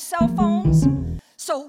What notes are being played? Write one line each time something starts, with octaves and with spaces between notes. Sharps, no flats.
F3 A#3
G#3
C2 D#3 E3
E1 C#3 C4 C#4
E1